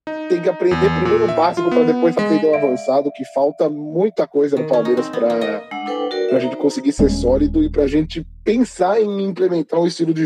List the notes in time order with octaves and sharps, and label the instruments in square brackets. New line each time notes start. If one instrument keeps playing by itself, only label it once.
[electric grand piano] D#4
E2
A#2
E5
F4
B3
G#3
[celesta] D5 E5 F5 D7
[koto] D#3
C#4
D#4
C4
B3
A#3
D#5
[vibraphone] G#3 D4 F#5 E6
D4 E4 A4 B4 C5 G5
F#4 A#4 D5
E5
D#4 C5 A#5
[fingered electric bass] D#1 G#3 C#4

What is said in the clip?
tem que aprender primeiro o básico para depois aprender o avançado, que falta muita coisa no Palmeiras para a gente conseguir ser sólido e para a gente pensar em implementar um estilo de